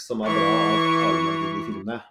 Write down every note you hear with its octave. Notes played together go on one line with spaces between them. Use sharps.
E3 C#6